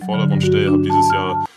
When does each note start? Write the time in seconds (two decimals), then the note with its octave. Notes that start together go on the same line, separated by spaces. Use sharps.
0.01 F#3
0.14 D3
0.32 G2
0.43 F#4
0.67 D4
0.90 A5
1.10 F6
1.29 A5